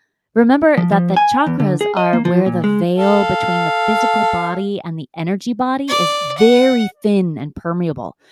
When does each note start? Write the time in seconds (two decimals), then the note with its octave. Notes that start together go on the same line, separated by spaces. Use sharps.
0.77 F3
0.92 F3
1.16 G#5
1.46 E2
1.60 D3
1.81 G#4
1.97 D#5
2.13 A#3
2.25 F3
2.46 A#2
2.64 G#3
2.98 A4 F5
5.88 D5
6.38 F#5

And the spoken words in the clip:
Remember that the chakras are where the veil between the physical body and the energy body is very thin and permeable.